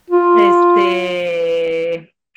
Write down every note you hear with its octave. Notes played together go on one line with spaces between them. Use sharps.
F4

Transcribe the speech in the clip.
Este,